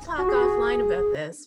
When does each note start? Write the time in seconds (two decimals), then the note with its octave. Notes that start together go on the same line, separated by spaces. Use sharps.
0.18 F#4
0.29 G#4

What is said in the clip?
talk offline about this